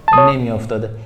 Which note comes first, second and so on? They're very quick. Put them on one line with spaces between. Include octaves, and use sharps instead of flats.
A5 D#6 C#5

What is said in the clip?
نمی افتاده